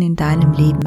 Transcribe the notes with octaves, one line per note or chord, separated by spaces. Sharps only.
D2 E4
C#3
D2